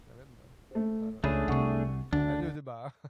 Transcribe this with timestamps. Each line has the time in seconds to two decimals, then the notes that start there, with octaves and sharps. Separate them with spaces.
0.71 A3 C5
1.24 C#2 A3 C#4 D4 G#4 C#5 B5
1.48 C2 C3 F#5 C#6
2.13 D2 D3 D4